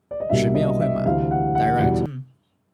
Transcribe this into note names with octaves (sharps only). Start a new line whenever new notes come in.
D5
D#5
C2 B2 G3 A#3 D4 E5
D#5
E5
D2 C3 E3 F5
F#5
F#5
E2 B2 G3 F#5